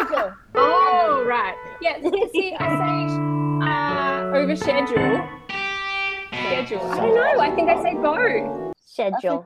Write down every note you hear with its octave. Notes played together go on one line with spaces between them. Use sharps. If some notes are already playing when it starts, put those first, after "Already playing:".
A4 B4
D3 E4 E5 E6
A#5
F#3 A4 E5
B3 A4
D#3 C4 F#5 A5
B3 C#6
G4
B2
F3 A3 F4 F#4 A#5
A3 C5 D#5 G#5
D2 E3 G3 B3 F#4 A4
G#3 A#3 B3 D#4 G4
D3 A3 A#3 C#4 D4
E3 F#4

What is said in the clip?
Oh, right. Yeah. See, I say uh, over schedule. Schedule. I don't know. I think I say both. I Schedule.